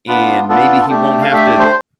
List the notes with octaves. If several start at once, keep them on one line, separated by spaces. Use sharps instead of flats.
B3 D4 F4 B4
B3 D4 F4 A4
A3 D4 G4
F5
A3 D4 G4 E5
D5
C5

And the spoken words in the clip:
And maybe he won't have to